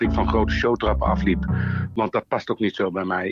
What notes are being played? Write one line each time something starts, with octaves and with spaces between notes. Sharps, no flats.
A1 D#2 A3 C#4
C2
C#2 F3 G3
F#2 B2 D#3 F#3